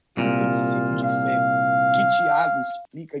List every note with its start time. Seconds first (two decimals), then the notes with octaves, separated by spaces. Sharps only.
0.17 C2 A#2 F4
1.03 F5